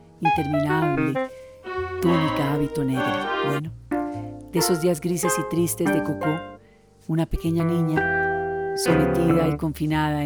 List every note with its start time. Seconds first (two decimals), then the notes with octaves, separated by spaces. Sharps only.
0.25 G#5
0.38 G5
0.53 E5
0.69 F#4
0.82 F4
0.97 D#3
1.15 C4
1.66 F#4
2.05 C4 D#4 C#5 B5 C6
2.41 A#4
2.95 G3 D4 C#5 F#5 G5
3.25 D#4 F4 G4 A#4
3.91 D4 F4
4.57 F4 A4 A#4
5.23 G#4 C5
5.86 G3 D4 G5
6.21 C5 F5
7.60 E3
7.97 G4 G5
8.86 C#3 F3 B3
9.30 D3 E6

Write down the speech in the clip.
interminable túnica hábito negra. Bueno, de esos días grises y tristes de Coco, una pequeña niña, sometida y confinada